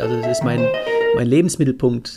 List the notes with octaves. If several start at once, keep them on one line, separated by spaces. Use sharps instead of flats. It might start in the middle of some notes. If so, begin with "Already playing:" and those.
A4
E5
D#3
C5
D#5
A#4
A#4